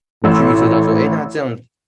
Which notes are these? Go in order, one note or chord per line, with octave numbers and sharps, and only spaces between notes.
A1 A2 E6